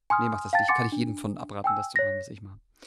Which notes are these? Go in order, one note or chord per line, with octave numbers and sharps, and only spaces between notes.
G#5 C6 D#6 F6
F5 G5 A5 A6
F#5 G#5 C6 D6 A6 C#7
D4
G5 G#5 E6
C#5 A#6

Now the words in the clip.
Nee, mach das nicht. Kann ich jedem von abraten, das zu machen, was ich mache.